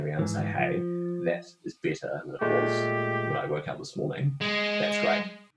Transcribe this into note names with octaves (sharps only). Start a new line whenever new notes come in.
G#2 E3
F3
A#2 G#3 A3 G4
G#3